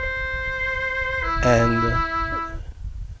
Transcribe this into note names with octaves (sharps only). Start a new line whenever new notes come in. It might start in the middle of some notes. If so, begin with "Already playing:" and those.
Already playing: C5
E4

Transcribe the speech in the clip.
and